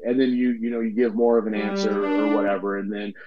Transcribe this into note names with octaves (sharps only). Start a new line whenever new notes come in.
G3
D4